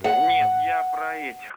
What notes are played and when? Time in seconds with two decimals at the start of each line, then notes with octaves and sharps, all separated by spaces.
0.04 F#5